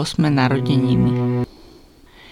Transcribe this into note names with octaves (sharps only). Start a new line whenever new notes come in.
B2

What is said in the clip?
narodeniny.